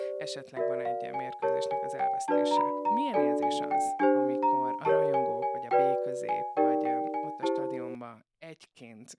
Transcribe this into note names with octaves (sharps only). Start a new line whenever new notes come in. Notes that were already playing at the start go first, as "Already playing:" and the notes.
Already playing: G4 C5 D5
F#4 A#4 D5 E5
F5
G#5
G4 A#4 C#5 A5
G#5
G5
D4 F#4 B4 D5 A5
A#5
B5
A#5
D4 F#4 A4 D5 G#5
G#5
G5
D4 G4 C5 G#5
A#5
G4 A#4 C#5 A5
G#5
G#5
F#4 B4 D5 G5
G#5
D#4 G4 A#4 D5 G5
G5
G#5
E4 G4 C5 A5